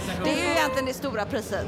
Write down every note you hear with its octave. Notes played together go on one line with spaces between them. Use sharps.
D#4
C#4
D4
C5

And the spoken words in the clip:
Det är ju egentligen det stora priset.